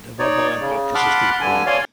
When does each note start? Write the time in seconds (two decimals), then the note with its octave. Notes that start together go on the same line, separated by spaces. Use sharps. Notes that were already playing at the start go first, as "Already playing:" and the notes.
0.19 D#4 C#5 D5
0.61 C#3
0.95 F#5 A5 B5 C6 D6 F6
1.41 G2 D3 G#5
1.67 C#5 D5 F5 G#5 C6